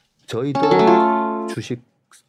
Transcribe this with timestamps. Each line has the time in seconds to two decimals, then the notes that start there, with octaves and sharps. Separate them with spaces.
0.55 C#4
0.63 A4
0.71 F#3
0.79 A3
0.87 F4